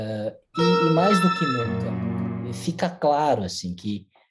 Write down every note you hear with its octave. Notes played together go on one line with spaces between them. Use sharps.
A#4 E6
E6 A6
F#2 A#2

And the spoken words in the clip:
E, e mais do que nunca, fica claro assim que